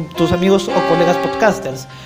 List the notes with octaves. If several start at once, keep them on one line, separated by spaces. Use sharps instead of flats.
F4
C#4 G4